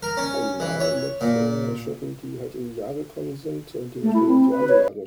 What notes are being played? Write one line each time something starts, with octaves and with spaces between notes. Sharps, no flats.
A#4
C#4
E3
C#5
A#2
A3
E4
C4
B4
C#5